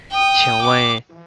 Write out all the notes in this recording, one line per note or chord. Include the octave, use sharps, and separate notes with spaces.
G5 D#6
D6